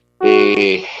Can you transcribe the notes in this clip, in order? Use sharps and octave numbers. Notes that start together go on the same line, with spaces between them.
F#4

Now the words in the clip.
eh,